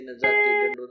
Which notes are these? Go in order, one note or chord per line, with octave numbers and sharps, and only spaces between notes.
G#4